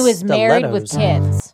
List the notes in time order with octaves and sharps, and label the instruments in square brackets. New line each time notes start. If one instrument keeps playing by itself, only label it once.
[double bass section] G2 D3